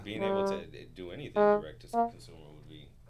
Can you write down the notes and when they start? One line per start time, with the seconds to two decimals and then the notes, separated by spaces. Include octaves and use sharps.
0.20 G3
1.36 G#3
1.94 A#3